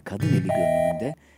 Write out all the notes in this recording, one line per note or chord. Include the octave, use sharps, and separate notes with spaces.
G#2 C3 E3
D#5 E5 G5